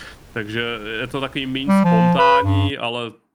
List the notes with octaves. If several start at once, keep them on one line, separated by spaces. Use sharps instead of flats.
G3
F3
B4
G2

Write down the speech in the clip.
takže je to takový méně spontánní, ale